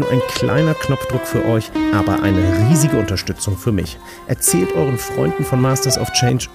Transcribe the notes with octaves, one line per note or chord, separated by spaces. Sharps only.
B4
C5
B4
C5
C5
E4
D#4
D#4
D#4
D#4
E4
F#4
D#4
E4
G4
E5
F#5